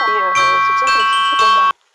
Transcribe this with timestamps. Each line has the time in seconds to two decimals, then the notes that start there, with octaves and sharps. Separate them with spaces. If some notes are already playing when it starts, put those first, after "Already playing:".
Already playing: C#6 E6 G6 B6
0.35 C#6 E6 G6 D7
0.87 C#6 E6 G6 E7
1.00 F#7
1.13 G7
1.25 F#7
1.39 C#6 E6 G6 E7